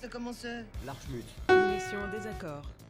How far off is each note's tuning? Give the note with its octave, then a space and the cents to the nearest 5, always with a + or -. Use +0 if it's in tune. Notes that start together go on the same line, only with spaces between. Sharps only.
F#4 +10